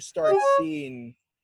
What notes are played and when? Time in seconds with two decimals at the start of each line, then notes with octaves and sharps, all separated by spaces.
0.24 D#5
0.30 G4
0.37 G#5
0.43 C#5